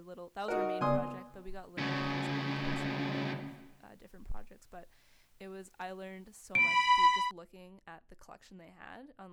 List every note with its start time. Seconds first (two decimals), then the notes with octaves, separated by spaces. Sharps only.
0.48 D#4 F#4 A#4
0.81 C#3 B3 D5 G#5 C6 D#6
1.78 D2 C#3
6.55 B5 D7